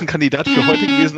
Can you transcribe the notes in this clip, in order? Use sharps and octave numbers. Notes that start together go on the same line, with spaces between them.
C#4
B3
C#4
D4
C#4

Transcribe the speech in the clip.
ein Kandidat für heute gewesen,